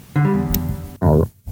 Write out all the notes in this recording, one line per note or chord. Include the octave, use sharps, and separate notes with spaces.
D3
G3
E2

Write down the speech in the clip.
Oh,